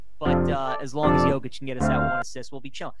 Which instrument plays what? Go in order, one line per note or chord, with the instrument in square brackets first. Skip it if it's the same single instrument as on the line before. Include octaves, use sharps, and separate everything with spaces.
[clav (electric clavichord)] F2 C3 F3 D4 [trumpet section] F4 A4
[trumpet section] A4 D5
[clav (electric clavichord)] F2 C3 F3 D4 [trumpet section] A4 D5
[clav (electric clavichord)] D2 D3 A3 C4 [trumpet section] C5 F5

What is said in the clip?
But uh, as long as Jokic can get us that one assist, we'll be chilling.